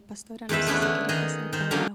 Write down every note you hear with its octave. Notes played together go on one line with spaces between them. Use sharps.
E2 D#3 E3 B4 E5
A3 B3 C#4 D4 E4 B4
D3
D#3 G#4 D#5
D#3 C5
D3 F3 F#3 A#3 C#4 D4